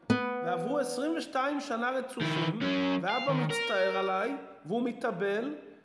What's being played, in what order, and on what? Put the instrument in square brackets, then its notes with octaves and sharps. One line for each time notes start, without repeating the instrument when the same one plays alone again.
[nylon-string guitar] B3
[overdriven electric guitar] D#3 E4
F#3 C#4
F5
D#3
A#4